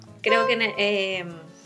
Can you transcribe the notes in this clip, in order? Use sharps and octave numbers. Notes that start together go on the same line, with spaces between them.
C5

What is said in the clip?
Creo que eh,